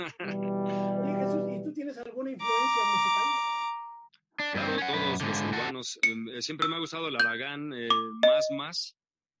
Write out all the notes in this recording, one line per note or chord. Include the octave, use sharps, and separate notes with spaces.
B2 E3 G3
A#5 D6
D4
G2 C4
C#4 F#5
F#2 B4
G#2 D3
F#4 A4
C#7
E6
G6
D6
D#5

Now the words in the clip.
Oye Jesús, ¿y tú tienes alguna influencia musical? Claro, todos los urbanos. Eh, siempre me ha gustado el Aragán, eh, más, más.